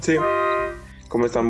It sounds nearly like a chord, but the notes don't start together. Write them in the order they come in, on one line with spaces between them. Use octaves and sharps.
F4 D#5 G4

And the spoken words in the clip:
Sí. ¿Cómo están?